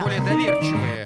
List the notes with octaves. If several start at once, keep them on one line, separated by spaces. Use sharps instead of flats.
B2
C2
D#4
D5
D#3
G#2